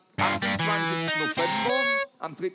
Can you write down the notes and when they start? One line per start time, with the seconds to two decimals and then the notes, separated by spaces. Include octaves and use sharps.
0.19 G2 F4
0.42 G2 G3
0.60 E3
1.08 D#4
1.38 C4 A#5
1.69 C#5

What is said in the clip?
28. November, am 3.